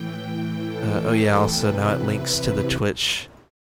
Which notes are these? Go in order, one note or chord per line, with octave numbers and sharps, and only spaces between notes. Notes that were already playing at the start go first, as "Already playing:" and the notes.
Already playing: A2 E3 G5
A4
E2 C3 E3 B4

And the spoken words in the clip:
Uh, oh yeah, also now it links to the Twitch